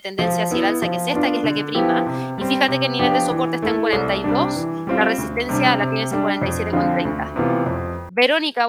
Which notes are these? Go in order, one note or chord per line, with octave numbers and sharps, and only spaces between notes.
F3
B3 E4
F3
B3 D4 F4
D3
F3 B3 E4 G4
C3
G3 C4
C3
F3 B3 D4 G4
E3
A3 E4 A4
C2
C3 G3 D4
E3
G3 C4 F4
D2
C3 G3 D4
C3
G3 D4
F2
D3 F3 C4 F4
D2
C3 E3 B3 F4
F2